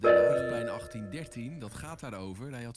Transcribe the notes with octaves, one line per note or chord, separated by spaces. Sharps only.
F4 A#4 B4 D5 D#5